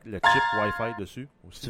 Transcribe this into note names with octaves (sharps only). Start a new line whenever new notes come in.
F5 A#5 C6 G#6 A6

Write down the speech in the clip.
le chip Wi-Fi dessus aussi.